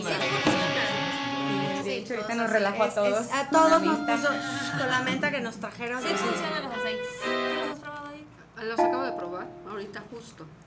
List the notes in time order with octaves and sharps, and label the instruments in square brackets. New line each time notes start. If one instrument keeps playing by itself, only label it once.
[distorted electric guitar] C#4 D4
[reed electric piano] D4 [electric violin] F5 F6
[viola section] F3 G3 G#3 E5 F5
B4
B3 E4 G4 C5 D#5
[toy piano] D#4 F4 D#5 F5 G#5 A5